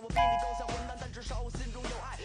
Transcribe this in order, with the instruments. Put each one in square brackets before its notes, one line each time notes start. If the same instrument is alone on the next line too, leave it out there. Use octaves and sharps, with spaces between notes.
[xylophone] F5 G#5 B5 G#6